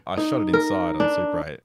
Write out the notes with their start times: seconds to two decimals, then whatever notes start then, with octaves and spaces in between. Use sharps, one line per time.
0.17 D#4
0.53 A#4
1.00 D4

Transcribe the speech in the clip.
I shot it inside on Super 8.